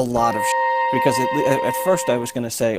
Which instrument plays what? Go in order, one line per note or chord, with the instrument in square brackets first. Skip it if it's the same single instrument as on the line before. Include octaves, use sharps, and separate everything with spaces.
[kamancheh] C5 A#5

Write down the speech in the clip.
lot of sh- because it, at first I was going to say,